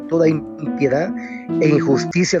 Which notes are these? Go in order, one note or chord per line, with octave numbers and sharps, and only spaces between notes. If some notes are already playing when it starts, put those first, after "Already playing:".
Already playing: B3 D4
A2
B3
B3
E3 E4
E3 F4